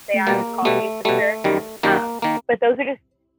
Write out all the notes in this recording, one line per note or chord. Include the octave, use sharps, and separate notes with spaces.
B2 G3 A#3
B2 G3 A3
B2 G3 A3
F#2 D#3 G3
F#2 D#3 G3 A#3
D#3 A#3